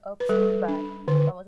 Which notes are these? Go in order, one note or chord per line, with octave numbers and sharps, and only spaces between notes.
B4
G3 A4
D4
D3 B4